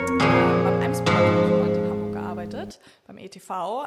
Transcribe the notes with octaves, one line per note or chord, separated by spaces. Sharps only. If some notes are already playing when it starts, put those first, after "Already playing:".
Already playing: F2 A#4 C#5
A#2 F3 G#4
G#2 F3